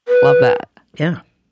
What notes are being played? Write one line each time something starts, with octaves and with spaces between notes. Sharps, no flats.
B4